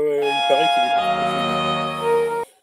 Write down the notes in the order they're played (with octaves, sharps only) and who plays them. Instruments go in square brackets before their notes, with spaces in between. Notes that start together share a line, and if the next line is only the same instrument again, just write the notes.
[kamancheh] F5 [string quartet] G#5
[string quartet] D#2 F#3 D#5
[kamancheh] A#4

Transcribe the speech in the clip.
il paraît qu'il est beaucoup plus fluide.